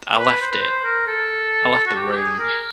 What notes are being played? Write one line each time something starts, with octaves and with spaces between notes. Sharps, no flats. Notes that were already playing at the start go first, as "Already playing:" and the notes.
B4
C5
B4
C5
A#4
A4
F#4
G4
G4
G#4
A#4